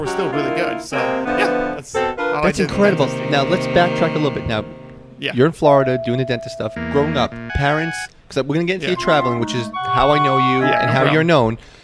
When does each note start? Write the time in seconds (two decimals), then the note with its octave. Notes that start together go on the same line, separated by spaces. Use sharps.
0.05 F#3 G#3 C#4 G4
0.33 D3 D#3 A#3 E4 F4
0.93 C3 G#3 A#3 C4
1.25 D3 E3 F3 B3 B4
1.95 B2 C4 A4
2.18 D4 F4 A#4 B4
2.68 C3 D#3 A#3
5.66 E5
6.76 E2 A#3
7.32 A#2
7.50 F#5 G#5
8.97 B3 C#4 F4 E5 C6
9.38 G#3 A3 D#4
9.74 C3 F#5 C#6
10.59 D#5 E5 G#5